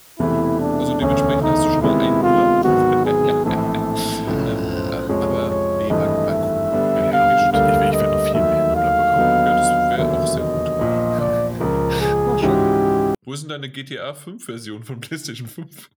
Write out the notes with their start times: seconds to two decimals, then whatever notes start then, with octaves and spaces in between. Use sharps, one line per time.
0.19 E1 E2 C3 E3 A3 E4
0.60 D4
1.01 E1 D2 D3 C#4
1.43 D#4
1.82 C3 D#3 G#3 B3 E4
2.23 F4
2.64 G#1 G#2 D#3 F#3 B3 F#4
3.05 G#4
3.45 A#1 A2 E3 A3 C4 A4
4.27 B1 A2 F3 A3 C#4
4.68 C5
5.09 F2 C3 F3 G#3 C#5
5.49 C#5
5.90 G#1 G2 E3 A3 D#5
6.30 E5
6.72 D3 G3 B3
7.13 F5
7.53 D2 D3 G3 A#3 F5
7.93 D#5
8.34 D#2 D#3 F#3 A3 E5
8.75 F5
9.15 D#2 D3 F#3 B3 D#4
9.98 E1 D#2 D3 F#3 A#3 E5
10.39 D#5
10.79 A#1 A#2 F3
11.20 D5
11.60 C#2 C#3 F3 A#4
12.01 G#4
12.42 G#2 E3 G#3 C#4 F#4 G4